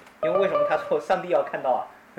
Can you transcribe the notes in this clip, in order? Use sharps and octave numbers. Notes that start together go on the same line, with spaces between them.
D#5
D5
D5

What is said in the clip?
因为为什么他说上帝要看到啊？